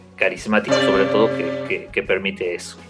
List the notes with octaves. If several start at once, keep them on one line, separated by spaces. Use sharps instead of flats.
C3 D5